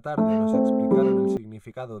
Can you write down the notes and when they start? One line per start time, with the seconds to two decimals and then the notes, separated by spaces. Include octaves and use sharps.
0.18 A3
0.53 C4
0.91 G3